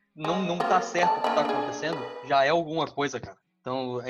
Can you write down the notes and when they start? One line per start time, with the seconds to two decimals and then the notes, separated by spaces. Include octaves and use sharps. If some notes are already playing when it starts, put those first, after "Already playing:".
0.25 G#3
0.60 F#3 A#3 F4
0.98 D5 A5
1.24 A#3 D4 B5
1.45 D4 G#4
1.93 B4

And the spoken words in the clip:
não não tá certo o que tá acontecendo já é alguma coisa cara então a